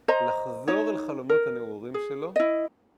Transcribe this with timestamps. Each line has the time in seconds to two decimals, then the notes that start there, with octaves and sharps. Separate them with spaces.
0.08 C5 D#5 A#5
0.68 D#4 C#5
1.29 A#4
1.94 G#4
2.36 E4 D#5